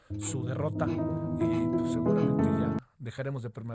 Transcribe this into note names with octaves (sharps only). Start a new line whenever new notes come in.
G#2
E3
E3
G#2
E2 D#4
E4
D#3
D#4
D#3
E2
E2 E4
B2
B2 E4
E2
E3 G#3 G#4
C#3
F#2 A3 A4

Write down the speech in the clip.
su derrota y pues seguramente ya dejaremos de,